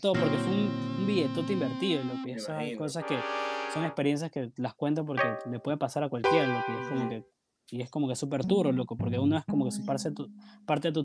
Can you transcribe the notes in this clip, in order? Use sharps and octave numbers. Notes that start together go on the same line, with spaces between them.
A#2 D3 D#3 F#3 A#3 C4 E4 G5
C#4 D4 G4 G#4 A#4 D5
G4 C#5 D#5
G4 B4 G5 C6
F#3 A#3
G#2 F3 A#3
G3 G#3 C4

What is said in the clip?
todo, porque fue un, un billetote invertido, loco, y esas cosas que son experiencias que las cuento porque le puede pasar a cualquiera, lo que es como que, y es como que súper duro, loco, porque uno es como que parte de tu, parte de tu